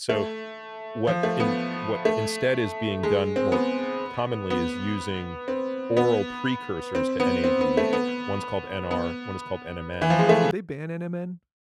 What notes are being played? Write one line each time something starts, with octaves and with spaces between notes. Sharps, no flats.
A3
F3
A3
B3
A3
G#3
C4
B3
B3
C4
B3
C4
B3
C4
B3
A3
B3
B3
E3
F3
G#3
A3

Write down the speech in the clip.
So what in what instead is being done more commonly is using oral precursors to NAD. One's called NR, one is called NMN. Did they ban NMN,